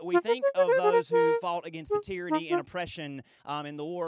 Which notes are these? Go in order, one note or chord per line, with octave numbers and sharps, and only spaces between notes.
F4
A#4
C#5
C#5
A#4
C5
G#4
A#4
A#4
G#4
D#4
F4